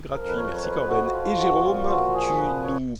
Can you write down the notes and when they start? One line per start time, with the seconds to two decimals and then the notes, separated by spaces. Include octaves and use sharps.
0.12 F2 F3 A#4
0.28 B4
0.37 C#5
0.55 C#5
0.63 B4
0.88 F#4
1.03 F#4
1.13 F4
1.38 F#4
1.62 A#2 F3 F4
1.88 F#4
2.14 G#4
2.38 B4
2.63 C#5